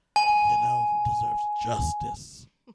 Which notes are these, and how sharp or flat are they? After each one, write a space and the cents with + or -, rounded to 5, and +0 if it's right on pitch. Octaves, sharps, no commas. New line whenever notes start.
G#5 +10